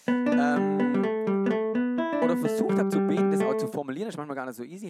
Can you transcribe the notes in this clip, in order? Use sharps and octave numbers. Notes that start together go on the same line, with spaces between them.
B3
D4
B3
G3
B3
G3
A3
G3
B3
A3
B3
E4
D4
B3
A3
G3
G3
G3
A3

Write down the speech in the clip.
ähm, oder versucht habe zu beten, das auch zu formulieren, ist manchmal gar nicht so easy,